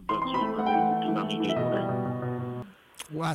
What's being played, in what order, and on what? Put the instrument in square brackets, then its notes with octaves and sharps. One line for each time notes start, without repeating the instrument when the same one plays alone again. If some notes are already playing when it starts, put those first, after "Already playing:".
[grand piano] E3 C6
C4 C6
B5
A3
A3 F#5
G5
E3 F#5
A3
E3
A3
E3
E5
B2 D#5
G3
B2
B2
B2
B2